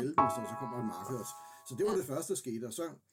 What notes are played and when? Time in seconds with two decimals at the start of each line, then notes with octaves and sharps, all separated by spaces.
0.18 E5 G#5 B5 C#6 E6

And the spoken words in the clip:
sælge dem, og så, så kommer et marked. Så det var ja. det første, der skete, og så,